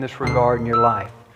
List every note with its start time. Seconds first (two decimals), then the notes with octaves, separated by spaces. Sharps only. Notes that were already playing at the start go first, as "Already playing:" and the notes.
0.23 D2 B2 C7
0.73 E6